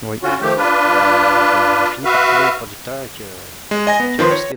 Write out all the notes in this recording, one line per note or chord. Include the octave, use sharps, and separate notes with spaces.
D3 C#4 F4 F#4
D#3 F3 A3 G4
D4 F4 B4
F#4 B4 E5 F5
G#3
D#5 G#5 A#6
B3
D#3 F3 B4 C6
C#5